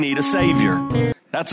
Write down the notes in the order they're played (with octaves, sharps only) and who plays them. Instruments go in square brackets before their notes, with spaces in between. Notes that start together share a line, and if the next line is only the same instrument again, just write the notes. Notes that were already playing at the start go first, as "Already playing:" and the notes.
[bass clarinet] C#4
[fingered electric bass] D#1 C#3
B2 D3 A#3